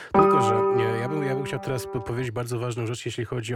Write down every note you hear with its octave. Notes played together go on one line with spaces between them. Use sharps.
G3 D#6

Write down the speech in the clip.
Tylko, że e, ja bym, ja bym chciał teraz powiedzieć bardzo ważną rzecz, jeśli chodzi